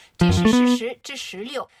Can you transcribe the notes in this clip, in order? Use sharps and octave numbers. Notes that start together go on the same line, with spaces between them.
F3
F#2
F3
A3
B3